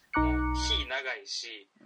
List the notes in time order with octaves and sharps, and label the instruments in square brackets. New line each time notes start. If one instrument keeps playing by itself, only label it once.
[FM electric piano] B1 D#4 A#5 D6 F#6 C#7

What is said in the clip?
もう日長いし